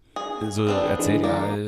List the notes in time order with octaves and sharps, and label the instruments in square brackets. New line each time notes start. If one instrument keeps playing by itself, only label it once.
[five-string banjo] G#4
B3 C4 D4
[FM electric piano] D3 E3 G#3
[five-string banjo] A#3 [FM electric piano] D5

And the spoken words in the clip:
so erzählt, ja,